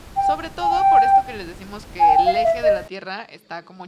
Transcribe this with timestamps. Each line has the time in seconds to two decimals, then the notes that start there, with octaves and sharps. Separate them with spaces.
0.16 G5
0.61 G#5
0.71 G5
2.00 G#5
2.08 G5
2.26 F5
2.44 E5
2.63 D#5